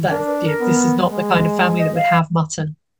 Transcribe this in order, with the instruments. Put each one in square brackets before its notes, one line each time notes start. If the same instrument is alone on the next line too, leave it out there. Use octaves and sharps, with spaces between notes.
[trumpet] D4 [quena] A#4
[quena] B4
A#4
[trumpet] B3
G#3
[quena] D#5
F5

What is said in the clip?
That's, you know, this is not the kind of family that would have mutton